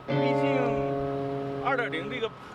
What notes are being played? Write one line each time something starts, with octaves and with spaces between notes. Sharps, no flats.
C#3 D4 C6